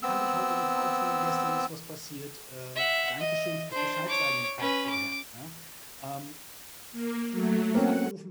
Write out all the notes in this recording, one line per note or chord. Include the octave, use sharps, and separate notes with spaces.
B3 C4 E6
E5 F#5
D#5
D4 C5
C#5 D6
C#4 B4
D6
A#3
F#3 A3
A#3 C4 C#4 F#5